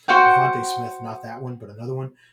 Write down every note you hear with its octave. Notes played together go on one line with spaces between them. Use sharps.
F#4 C5 F#5 G5